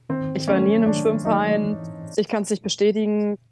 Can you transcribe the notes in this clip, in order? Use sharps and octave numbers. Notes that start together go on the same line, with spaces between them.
D#3 C4
F#3 A3 C#4
D#3 D4
F#3 A3 D#4
E3